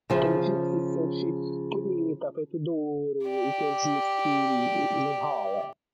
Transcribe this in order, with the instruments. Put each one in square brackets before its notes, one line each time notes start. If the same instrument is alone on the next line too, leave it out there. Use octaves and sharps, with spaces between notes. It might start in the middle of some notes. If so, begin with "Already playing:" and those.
[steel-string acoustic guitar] C#3 F3
[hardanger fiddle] G4 D5